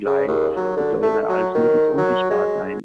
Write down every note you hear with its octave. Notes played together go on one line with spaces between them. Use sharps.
C#3
D#2
F#3
D3
A3
F#3
D#3
F#3
G#3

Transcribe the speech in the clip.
Leinen. Das soll dann alles möglichst unsichtbar sein.